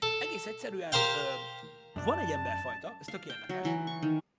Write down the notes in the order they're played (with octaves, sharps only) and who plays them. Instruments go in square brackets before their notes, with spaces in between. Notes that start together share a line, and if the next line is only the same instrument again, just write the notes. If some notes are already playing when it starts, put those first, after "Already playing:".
[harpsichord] A4
G4 A#4 C5 F5 G5
[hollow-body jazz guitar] F#2 D4 [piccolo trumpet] A5
[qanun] F5
G5
F#3
E3
C#6
D#3